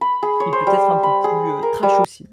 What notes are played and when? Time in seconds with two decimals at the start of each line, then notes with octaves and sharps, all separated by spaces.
0.01 B5
0.23 G#4
0.40 C#5
0.53 C5
0.67 G3
1.03 B5
1.24 G#4
1.63 A#4
1.83 G3